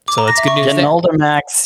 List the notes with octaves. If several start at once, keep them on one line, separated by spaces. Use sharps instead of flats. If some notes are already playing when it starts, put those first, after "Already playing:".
D6
A#5
A#6
E5
C#6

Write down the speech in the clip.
So that's good news. Getting there. older, Max.